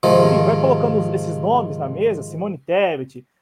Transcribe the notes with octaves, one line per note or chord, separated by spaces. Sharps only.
G#2 C3 D#3 F3